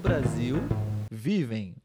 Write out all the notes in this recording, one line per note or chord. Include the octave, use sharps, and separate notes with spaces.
A1 A2 C4
A2 D#3
A1
G#2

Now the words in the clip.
Brasil vivem